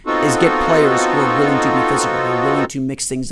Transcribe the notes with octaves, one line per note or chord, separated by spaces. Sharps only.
B3 C4 D#4 F4 F#4 A4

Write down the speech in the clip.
is get players who are willing to be physical, who are willing to mix things